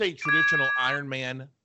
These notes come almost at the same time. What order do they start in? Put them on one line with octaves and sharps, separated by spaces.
D7 D6 G#6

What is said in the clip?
a traditional Ironman